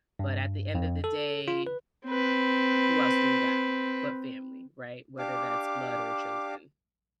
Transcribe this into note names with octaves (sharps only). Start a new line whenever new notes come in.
G2
F2
A4
F4
B4
C4 B4
D4 G4 F5 D6